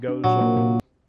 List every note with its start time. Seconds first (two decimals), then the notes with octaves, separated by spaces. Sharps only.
0.08 D4
0.24 A#2 F#3
0.41 A#3
0.57 A#2